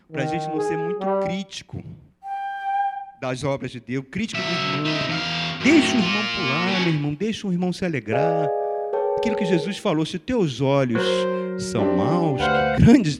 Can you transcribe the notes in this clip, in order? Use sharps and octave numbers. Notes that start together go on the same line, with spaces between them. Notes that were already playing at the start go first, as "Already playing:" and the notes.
D#3
G#4
G3
G5
B1 E5
D#4 E5
E2 F5
F#2 A2
A#3 F4
B2 C#4
G#4 B4 D5 D#5 F5 G#5
G#4 A#4 B4 C#5 G5 A5
F#3 A#4 C5
C4 D4 G4
D2 B4 C5 F5 F#5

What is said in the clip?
para a gente não ser muito crítico das obras de Deus, crítico do irmão. Deixa o irmão pular, meu irmão, deixa o irmão se alegrar. Aquilo que Jesus falou: se teus olhos são maus, que grandes